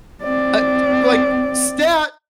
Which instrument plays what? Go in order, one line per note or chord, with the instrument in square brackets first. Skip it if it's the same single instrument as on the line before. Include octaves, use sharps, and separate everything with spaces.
[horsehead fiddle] C4 D5